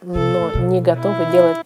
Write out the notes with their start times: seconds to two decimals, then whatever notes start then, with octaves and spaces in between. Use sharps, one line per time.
0.15 C3 A4
0.28 B2
0.41 A2
0.55 B2
0.99 E4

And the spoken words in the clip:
но не готовы делать